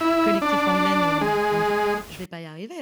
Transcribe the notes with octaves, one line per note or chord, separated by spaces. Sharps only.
E4
D4
G#3